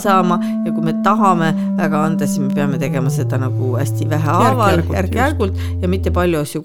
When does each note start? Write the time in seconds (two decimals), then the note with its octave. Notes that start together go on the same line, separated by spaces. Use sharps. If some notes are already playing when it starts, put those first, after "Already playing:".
0.05 A3
1.38 G3
2.70 E3
2.87 E3
3.03 D3
3.19 A#2
3.37 A2
4.68 F2
6.02 E2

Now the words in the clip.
saama. ja kui me tahame väga anda, siis me peame tegema seda nagu hästi vähehaaval, järk-järgult ja mitte palju asju